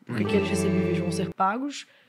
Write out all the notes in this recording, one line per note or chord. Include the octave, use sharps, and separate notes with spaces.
F#2 E3 G3 G4 A4 E7